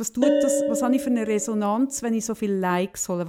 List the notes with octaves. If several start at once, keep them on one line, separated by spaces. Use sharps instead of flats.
D4 C#5 D5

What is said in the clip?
Was, tut das, was habe ich für eine Resonanz, wenn ich so viele Likes hole?